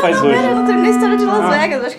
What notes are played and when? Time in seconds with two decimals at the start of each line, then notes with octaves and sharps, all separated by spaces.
0.09 G#3
0.22 A#3
0.35 B3
1.28 G#3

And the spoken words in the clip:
faz não, hoje? Não, eu não terminei a história de Las ah, Vegas, acho